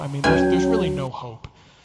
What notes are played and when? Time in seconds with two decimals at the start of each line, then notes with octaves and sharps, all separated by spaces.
0.24 D2 F#3 C#4 G5 G#5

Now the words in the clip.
I mean, there's there's really no hope.